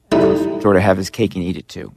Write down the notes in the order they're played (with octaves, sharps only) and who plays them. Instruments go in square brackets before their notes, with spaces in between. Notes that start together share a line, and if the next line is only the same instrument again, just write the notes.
[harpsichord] G3 A3 D#4 E4